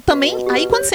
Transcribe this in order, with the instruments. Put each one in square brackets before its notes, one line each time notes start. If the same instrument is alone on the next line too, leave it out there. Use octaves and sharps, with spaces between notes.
[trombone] B2 [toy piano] F#4
[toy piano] G4
B4
C#5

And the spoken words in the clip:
também, aí quando você